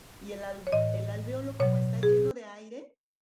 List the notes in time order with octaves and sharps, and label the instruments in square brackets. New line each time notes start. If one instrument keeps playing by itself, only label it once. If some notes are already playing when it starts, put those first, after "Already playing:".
[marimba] C#5
A2 E3 D#5
B2 F#3 C#5
G#4